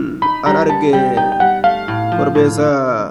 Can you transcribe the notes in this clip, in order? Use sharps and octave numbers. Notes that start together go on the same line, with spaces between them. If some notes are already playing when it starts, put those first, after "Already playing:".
D#4 B5
G3 A#5
B3 A5
G3 G5
D#4 G5
G5
G3 F#5
A3 F5
A2
F3
A2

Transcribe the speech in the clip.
an arge korbeessa